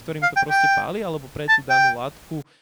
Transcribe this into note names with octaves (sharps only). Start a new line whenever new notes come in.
F5
G5
G5
A5
G5